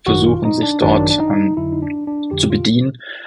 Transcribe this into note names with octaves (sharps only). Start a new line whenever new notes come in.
G#1 F#2 D#3 F#3 F#4
F4
D#4
D4
G#1 F#2 D#3 F#3 D4
D4
D#4
F2 D3 F#3 E4
D#4
D4
D4
F2 D3 F#3 G4
F4